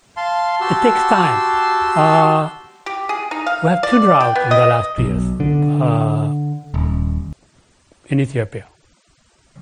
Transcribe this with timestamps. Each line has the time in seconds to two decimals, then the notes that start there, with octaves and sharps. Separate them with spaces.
0.17 F5 A5 C6
0.61 F#4 G4 A5 C6 E6
2.86 G4
3.09 G#4
3.31 D#4
3.46 F5
3.83 D5
4.20 G5
4.35 B3
4.51 D#5
4.98 B1
5.40 D3
6.74 D#1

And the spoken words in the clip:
It takes time. Uh, we have two droughts in the last two years uh, in Ethiopia.